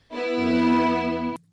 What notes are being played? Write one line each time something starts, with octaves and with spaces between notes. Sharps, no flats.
B3 E4